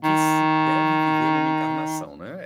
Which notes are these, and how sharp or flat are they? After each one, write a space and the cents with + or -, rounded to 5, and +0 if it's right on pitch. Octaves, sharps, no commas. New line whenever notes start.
D#3 +10